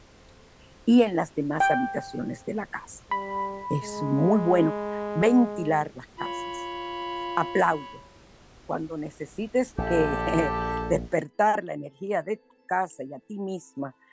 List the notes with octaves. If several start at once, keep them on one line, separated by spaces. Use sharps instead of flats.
G5
G3 B5
G#3
F4 C#5 B5
A#1 D3 G4 A4